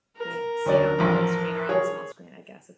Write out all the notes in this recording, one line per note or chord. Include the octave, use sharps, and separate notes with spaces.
A#4
D2 C#4 D5
A1 F2
G#4 C#5